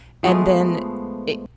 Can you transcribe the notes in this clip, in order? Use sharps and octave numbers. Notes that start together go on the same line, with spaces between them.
F3 G#3 A3 B3